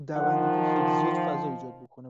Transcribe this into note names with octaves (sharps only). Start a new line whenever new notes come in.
D#3 F3 F#5